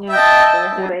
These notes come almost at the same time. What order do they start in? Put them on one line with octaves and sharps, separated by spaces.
E5 G5 D#5 A5